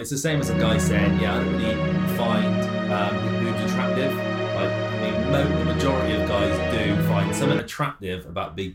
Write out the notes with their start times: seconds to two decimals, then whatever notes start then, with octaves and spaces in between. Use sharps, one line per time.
0.22 E2 D#3 F#3 C#5
1.83 A2 F#3 D#5
3.45 A2 F#3
4.25 D#5
5.06 E2 D#3 F#3
5.86 D#5
6.27 C#5
6.67 G#2 E3 B4
7.07 A4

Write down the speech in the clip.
It's the same as a guy saying, "Yeah, I don't really find um, big boobs attractive." Like, I mean, mo- the majority of guys do find something attractive about big